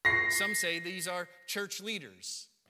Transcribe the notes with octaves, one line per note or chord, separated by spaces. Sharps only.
A#6 C7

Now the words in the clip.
Some say these are church leaders,